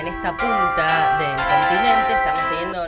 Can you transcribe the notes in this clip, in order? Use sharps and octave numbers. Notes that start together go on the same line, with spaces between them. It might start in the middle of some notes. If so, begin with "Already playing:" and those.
Already playing: A3 E4 G4
C4 G4 D5 F5
A3 E4 G4 E5 G5
C4 E4 A4 F5 A5
G5 B5
F5 A5
E5 G5
C4 E4 G4
C4 E4 A4